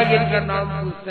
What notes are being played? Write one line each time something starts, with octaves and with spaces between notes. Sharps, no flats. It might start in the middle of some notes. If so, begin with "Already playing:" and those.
Already playing: D#3 F5
D#2
D#2
D#3
D#3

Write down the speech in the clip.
इनका नाम पूछते